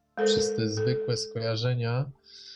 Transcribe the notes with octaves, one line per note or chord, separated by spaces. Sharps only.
G#3 A4 A#4 C5
A4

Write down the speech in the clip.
przez te zwykłe skojarzenia,